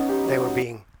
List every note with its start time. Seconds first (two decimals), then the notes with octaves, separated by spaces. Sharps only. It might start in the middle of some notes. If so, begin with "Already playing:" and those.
Already playing: B3 C#4 D#4
0.09 G4
0.24 F#3
0.40 D#4